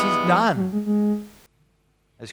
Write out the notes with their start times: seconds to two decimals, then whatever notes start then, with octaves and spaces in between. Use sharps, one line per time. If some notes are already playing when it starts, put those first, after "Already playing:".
Already playing: G2 E3 G#3 B3
0.23 F3
0.56 G3
0.61 F#3
0.73 G#3
0.86 G#3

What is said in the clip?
He's done, as